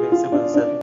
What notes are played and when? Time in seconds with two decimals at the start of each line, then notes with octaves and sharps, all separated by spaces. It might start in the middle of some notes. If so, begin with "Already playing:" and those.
Already playing: F4 G#4
0.12 F4
0.32 D4
0.54 D4